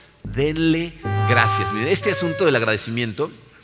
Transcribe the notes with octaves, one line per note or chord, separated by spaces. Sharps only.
F#1
G#2 G4
C#5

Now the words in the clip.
denle gracias. Miren, este asunto del agradecimiento